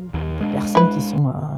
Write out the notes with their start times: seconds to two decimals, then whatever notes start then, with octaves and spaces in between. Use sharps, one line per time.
0.14 D#2
0.41 G#3 D4
0.75 E4 B4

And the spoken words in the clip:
de, personnes qui sont